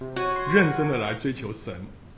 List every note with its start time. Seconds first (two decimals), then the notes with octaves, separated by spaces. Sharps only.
0.01 C3
0.16 F#4 C#5 D#7
0.36 C6 G#6
0.58 A#4 F#5 G#5
1.00 F5 F6 A#6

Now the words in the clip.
认真的来追求神，